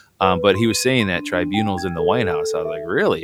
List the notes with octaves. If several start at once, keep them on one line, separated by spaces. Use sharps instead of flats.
B4
C6
D#7
C6
D4
D4
G5
G#6
A4
E5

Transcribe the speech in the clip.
Um, but he was saying that tribunals in the White House. I was like, really?